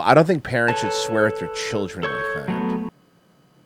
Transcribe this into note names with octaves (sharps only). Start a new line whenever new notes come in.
A4 B4 C#5 A5
A4 C#5 C#6 G6
F#3 A3 B3